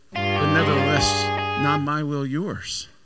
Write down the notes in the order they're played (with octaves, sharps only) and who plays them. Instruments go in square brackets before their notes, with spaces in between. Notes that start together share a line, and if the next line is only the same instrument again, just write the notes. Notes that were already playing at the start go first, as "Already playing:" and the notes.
[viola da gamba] G2 [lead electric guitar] F4
[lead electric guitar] G4
G#3
F4
G#4
G#4